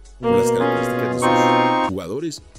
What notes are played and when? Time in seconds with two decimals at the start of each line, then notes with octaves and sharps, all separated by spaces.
0.23 B2 A#3
0.60 C#4 F4 G#4
1.22 C4 D#4 F4 C#6